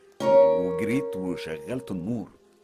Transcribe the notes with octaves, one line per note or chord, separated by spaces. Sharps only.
C#4 A#4 C#5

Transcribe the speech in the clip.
وجريت وشغلت النور.